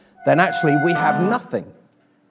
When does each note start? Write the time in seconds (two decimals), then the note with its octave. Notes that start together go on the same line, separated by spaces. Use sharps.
0.18 F5 F#5
0.95 D3 G#3 B3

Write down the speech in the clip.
then actually we have nothing.